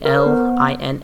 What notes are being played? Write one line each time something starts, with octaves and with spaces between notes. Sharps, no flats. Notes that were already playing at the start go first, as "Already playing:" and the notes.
A#4
C5
B3